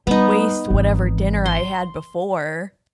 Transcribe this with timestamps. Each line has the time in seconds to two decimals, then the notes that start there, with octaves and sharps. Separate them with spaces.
0.07 G3 B3 D#4
0.70 G#1 E3
1.46 C6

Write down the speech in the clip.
waste whatever dinner I had before.